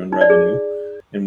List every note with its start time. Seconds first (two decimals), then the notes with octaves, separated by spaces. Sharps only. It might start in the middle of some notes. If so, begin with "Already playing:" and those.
0.13 D#4
0.21 D5
0.30 G#4